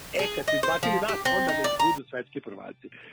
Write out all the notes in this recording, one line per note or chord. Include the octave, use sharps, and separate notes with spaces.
G#4
D#5
C5
F3
G4
C4
D#4
D5
A#5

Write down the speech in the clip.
e, kad su izbacili nas, onda nek budu svetski prvaci.